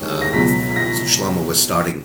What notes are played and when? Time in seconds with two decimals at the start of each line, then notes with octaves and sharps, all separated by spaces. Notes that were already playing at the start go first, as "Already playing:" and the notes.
Already playing: D#2 D#3 G#3
0.21 A#6
0.33 C#2 B2 F#3 B6
0.71 B6
0.76 A#6